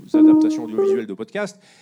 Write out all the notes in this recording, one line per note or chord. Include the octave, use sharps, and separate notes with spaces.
D#4
G4